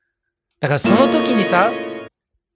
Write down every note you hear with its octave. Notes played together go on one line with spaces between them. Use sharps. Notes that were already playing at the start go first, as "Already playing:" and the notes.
A2 C#3 A#3 F4 C#5 D#5 E7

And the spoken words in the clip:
だからその時にさ、